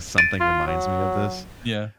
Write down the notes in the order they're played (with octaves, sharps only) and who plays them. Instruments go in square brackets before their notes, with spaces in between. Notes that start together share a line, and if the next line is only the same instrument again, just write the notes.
[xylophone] A6 D7 D#7
[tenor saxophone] F4
F#3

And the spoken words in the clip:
Something reminds me of this, Yeah.